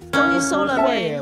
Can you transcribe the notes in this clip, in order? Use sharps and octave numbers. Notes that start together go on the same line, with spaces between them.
A#3 C#4
A4 E5 A5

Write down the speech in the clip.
东西收了没？